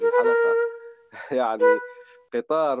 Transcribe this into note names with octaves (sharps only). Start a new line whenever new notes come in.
A#4
B4
A#4
B4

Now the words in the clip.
الحلقة يعني قطار